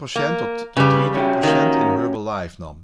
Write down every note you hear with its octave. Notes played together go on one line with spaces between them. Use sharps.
A#3
C#3 G3 B4
C#4 F#4 G4
D#3 A#3